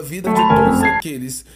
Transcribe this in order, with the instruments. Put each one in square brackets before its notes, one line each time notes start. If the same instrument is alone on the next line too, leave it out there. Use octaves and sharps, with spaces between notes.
[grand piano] F#3 A3
A5 B5 C6 F7
F#1 A3 A#4 G#5
F2
A5 G#6 C7